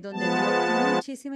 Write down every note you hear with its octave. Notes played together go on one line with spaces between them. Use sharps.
F3 G#3 B3 A5